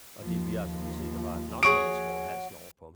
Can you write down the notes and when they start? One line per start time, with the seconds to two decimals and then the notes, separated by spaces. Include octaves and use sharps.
0.20 D#2 F3
1.63 F#4 G#4 C#5 F#5 C#6 D#6 D7